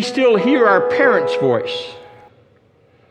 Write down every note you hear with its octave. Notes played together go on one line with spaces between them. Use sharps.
B3
G#4 B4 E5
B3
G#4 B4 E5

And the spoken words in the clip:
still hear our parents' voice.